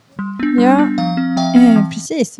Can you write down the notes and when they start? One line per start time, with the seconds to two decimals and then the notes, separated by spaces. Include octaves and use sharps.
0.19 G3
0.40 B3 D4
0.58 G3
0.78 B3 D4
0.98 F3 F5
1.17 C4
1.37 F3 E5 G5
1.56 C4
1.76 E3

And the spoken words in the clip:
Ja, eh, precis.